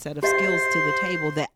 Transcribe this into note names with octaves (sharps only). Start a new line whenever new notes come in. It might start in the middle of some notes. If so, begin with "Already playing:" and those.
G4 C5 D#5 F5 C6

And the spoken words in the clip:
set of skills to the table that